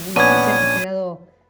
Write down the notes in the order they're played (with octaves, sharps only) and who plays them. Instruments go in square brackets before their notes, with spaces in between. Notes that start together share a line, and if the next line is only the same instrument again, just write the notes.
[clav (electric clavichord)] A#1 C#4 D4 [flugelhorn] B3 [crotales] G#6 D#7